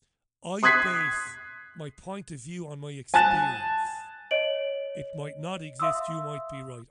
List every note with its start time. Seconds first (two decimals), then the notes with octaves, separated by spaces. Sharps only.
0.63 C6 D#6 F#6 G#6 B6 C7
3.14 G#5 A5 F#6 A6 E7
4.31 C#5 D#5 D7 F#7
5.80 E5 F5 C6 D#6 E6